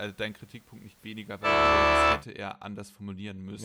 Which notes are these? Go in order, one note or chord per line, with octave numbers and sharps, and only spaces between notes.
D2 E4 A4 D5 A5